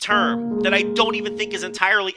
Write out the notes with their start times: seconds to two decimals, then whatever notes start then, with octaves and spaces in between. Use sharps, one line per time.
0.10 A#3
0.51 G#3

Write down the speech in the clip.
term that I don't even think is entirely